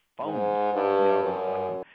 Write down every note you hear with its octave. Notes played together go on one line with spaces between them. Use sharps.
G#2
G2
F#2